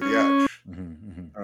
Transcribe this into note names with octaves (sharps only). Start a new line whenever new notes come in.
C#4